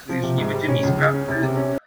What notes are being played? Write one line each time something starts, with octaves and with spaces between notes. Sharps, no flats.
F3
C3
G#2
G3
C#4
C#2
C#3
C#4
C2
C3
C#4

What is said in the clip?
Jeżeli nie będzie miejsc mhm. pracy,